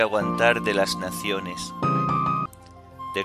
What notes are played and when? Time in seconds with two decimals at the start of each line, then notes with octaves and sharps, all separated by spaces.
0.21 F3 A#3 D4 D6
1.82 C#3 E3 G3 C4 D#6
2.09 D6
2.26 D#6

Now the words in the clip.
aguantar de las naciones, de